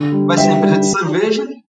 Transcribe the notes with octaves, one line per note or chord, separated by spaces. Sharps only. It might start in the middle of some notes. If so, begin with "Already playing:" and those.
Already playing: D3
G3
G3 E5 G5
G3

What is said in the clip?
Vai ser a empresa de cerveja